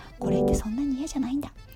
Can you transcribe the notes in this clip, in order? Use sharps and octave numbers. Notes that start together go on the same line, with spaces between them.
D2 D3 G3 B3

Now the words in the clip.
これってそんなに嫌じゃないんだ